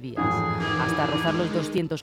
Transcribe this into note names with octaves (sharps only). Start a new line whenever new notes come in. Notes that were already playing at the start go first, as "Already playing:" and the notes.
A1 F2 G#2 G#4
D#3 E3 G4 G#4
D#3 G#3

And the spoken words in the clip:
días, hasta rozar los 200